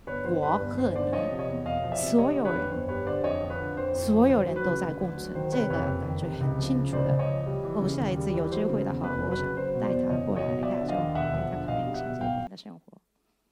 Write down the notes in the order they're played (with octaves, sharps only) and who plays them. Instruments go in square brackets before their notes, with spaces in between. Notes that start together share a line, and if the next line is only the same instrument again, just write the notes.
[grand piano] G1 B4 C#5
D3 C5
G2 B4
G1 B4
G1 C5
D3 C5 D5
F3 C#5 D#5
C3
C#5 D#5
E2
E1 D#5 F5
F3
D5 E5
C3
G3 C#5 D#5
D3
B4 C#5
F2
G1 C5
G3 B4 C#5
D3 C5 D5
F2 C#5 D#5
F3
B4 C#5
D3
F2 C5
F2
F3
D2 C5
F#3
B4
C#3
D2
D2
F#3
D#3 C5
C3 B4 C#5
F2 B4 C#5
F#1
D#3
C3
C#2
F3
C#3
C#2 C5 D5
C#2
C#5 D#5
F3
G3
E3
C#3
D#2
G3
E3
F#3 C5
C#3
E2
F1 B4
F#3
B4
C#3
F#3 C5
B2
C5 D5
E2
F#1 C#5 D#5
F#3
C#5 D#5
B2
F3 D5 E5
D3
D#5 F5
D#2
E1 E5 F#5
F3
D3
B1 D#5 F5
G3
E5 F#5
B2
B1 F5 G5